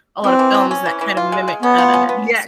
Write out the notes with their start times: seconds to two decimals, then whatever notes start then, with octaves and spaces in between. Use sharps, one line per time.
0.24 E3 C4
0.39 E3
0.54 C#4
0.71 C#4
0.86 E3
1.01 E3
1.17 F4
1.32 G#3
1.48 G#3
1.62 B3 C#4
1.78 F4
1.94 C#4
2.09 B3